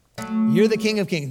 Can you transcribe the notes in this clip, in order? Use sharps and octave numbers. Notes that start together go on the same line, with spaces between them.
F#3 A3